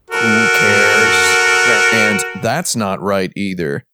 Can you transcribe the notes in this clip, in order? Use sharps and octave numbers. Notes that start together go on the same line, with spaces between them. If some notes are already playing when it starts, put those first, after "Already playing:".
F#4 A4 A#4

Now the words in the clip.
Who cares? right. And that's not right either.